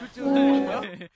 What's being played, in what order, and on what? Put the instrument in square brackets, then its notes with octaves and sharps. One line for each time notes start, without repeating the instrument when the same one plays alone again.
[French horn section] G#2 F#3 B3 C#4